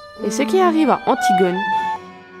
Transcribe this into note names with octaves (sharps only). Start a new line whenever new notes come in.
A3
G5
F#5
A5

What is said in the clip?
Et ce qui arrive à Antigone